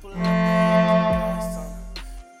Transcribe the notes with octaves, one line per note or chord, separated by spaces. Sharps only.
F3 A3